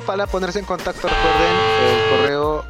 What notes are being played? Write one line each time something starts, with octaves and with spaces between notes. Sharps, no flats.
A4 G5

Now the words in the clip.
para ponerse en contacto, recuerden el correo